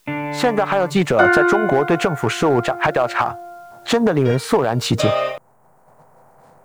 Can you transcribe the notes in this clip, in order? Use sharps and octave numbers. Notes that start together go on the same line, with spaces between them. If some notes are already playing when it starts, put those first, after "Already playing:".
D3 D4
F4 F#5
A#4
C3 C4 D5 D#5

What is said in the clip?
现在还有记者在中国对政府事务展开调查，真的令人肃然起敬。